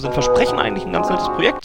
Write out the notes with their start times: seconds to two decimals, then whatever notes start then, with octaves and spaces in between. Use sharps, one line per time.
0.03 B2 F5 G#5
0.21 B3 G#4 F#5
0.47 C3 F#5
0.95 G#3 D4 F4
1.07 C4 F5
1.24 F#4 G4